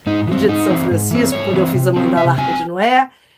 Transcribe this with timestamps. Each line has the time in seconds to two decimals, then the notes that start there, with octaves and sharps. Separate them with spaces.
0.07 G#2 D#4
0.28 E3 C4
0.48 G#2 D#4
0.69 E3 C4
0.91 G#2
1.11 E3 C4
1.32 G#2 C#5
1.53 E3 C4
1.74 C3
1.96 F#3 C4
2.17 C3 E5
2.38 F#3 C4 G#5